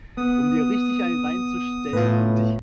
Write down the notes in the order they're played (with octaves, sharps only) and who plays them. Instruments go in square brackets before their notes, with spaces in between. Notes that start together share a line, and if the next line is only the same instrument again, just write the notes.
[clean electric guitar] B3 [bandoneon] D#6
[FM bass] A2 [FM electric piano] F4 B4